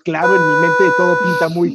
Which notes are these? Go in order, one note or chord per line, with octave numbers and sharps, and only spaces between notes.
B4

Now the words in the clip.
claro, en mi mente todo pinta muy